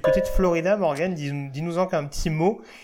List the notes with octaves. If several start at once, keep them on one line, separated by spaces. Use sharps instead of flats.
C5 D5 D#5 B5